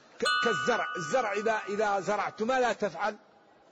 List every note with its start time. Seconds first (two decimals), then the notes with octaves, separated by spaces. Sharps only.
0.25 D6 D#6 F#6 E7 F#7